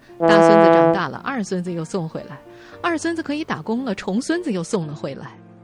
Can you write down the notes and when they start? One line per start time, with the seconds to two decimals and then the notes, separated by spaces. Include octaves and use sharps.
0.21 E3